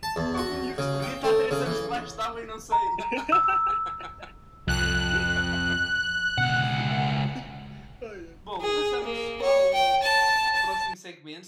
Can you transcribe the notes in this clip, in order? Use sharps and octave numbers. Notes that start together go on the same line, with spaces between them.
A5
E2
F#4
C#3
G5
A3
C#3
E3
A#5
E6
C2 F2 F#6
C#2 B2 D3 F#5
G#4
A#3
C#5
G5
A5
A5